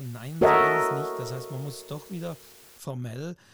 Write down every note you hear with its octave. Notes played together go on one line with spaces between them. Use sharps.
F#4 A4 A#4 C#5 D#5 E5